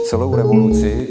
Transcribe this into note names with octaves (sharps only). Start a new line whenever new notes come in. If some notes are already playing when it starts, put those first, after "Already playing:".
Already playing: A#4
F#2
B2 A4
G#4
A3 A4
C2 G#4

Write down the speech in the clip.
celou revoluci,